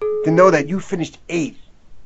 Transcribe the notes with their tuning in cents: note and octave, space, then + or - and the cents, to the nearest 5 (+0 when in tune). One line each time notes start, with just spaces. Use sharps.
G#4 +40